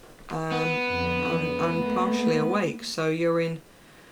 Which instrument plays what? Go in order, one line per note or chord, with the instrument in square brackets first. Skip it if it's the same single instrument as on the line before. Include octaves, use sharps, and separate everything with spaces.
[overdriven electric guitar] B3
[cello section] F2 D3
A3 A#3